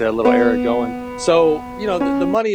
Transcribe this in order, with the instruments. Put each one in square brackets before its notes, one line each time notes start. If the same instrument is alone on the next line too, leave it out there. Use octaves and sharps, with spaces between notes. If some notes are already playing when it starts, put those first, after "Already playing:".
[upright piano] B3
C#4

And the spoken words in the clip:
uh, little era going. So you know, the, the money